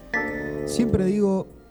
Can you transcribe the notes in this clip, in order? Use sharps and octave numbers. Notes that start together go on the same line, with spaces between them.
D2 A#3 D4 A4 A6 B6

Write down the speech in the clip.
Siempre digo,